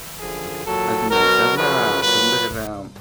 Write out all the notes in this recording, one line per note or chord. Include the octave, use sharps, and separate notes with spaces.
F#2 D3 F3 G#4
A#2 F#3 A4
B2 F#3 A#4
F#2 C#3 F3 B4
A#2 F#3 B4